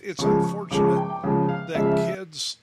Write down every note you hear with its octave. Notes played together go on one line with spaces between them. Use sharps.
C#3 F3 G#3 C#6
C#6
C#3 F3 G#3 D6
C#6
G5
G5
C#3 F3 G#3
F5
C#3 F3 G#3 E5